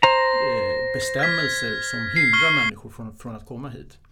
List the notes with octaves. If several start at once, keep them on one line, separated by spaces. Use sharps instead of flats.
C5 A#5 A#6
F6 G#6 B6
C7
C#6 F6 G7